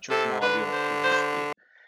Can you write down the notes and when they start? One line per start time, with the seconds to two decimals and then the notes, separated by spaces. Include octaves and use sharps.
0.10 C3 A4
0.41 D3 B4
0.73 C5
1.04 C5